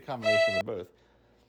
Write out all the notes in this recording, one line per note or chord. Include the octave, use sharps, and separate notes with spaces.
E5